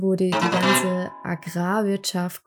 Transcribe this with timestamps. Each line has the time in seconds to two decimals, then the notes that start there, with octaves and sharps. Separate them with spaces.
0.32 G#2
0.41 A2
0.52 A#2
0.63 B2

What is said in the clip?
wurde die ganze Agrarwirtschaft